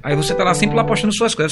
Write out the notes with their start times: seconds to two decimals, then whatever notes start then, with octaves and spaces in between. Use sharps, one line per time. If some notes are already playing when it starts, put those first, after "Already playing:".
0.11 G4
0.29 B4
0.47 D3
0.66 D3
0.84 B4